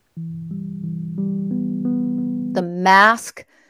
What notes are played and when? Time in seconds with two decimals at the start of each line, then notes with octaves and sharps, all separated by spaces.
0.17 E3
0.51 G3
0.84 E3
1.18 G3
1.51 B3
1.85 B3
2.18 B3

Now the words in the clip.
the mask